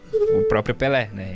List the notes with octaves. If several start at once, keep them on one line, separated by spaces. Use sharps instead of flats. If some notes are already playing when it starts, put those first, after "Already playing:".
A4
G#4
A4